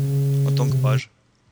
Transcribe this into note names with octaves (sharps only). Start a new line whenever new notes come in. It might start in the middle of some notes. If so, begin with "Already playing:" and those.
Already playing: C#3
C3